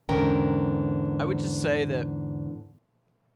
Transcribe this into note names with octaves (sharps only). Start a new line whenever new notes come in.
E2 G#2 D3 C#4 A#4 G5